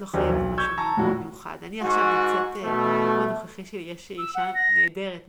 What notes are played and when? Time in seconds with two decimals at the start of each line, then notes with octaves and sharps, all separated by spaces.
0.14 D#2 F#3 D4 C5 G#5
0.29 B1
0.58 C#6 E6 G6 G#6
0.77 A5 A#5 C#6 E6
0.97 A2 D3 F3 F#4
1.82 G#2 F#4
2.64 B2 A3
4.18 E6
4.35 F#5
4.55 A#6